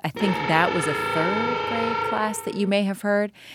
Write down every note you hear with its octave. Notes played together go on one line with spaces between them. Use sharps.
A4 A#4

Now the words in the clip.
I think that was a third grade class that you may have heard.